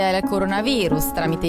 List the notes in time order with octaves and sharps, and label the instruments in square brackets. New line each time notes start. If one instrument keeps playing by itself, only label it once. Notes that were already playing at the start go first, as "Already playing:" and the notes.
Already playing: [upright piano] C#4
C#4
A3
C#4
F#3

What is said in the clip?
al coronavirus. Tramite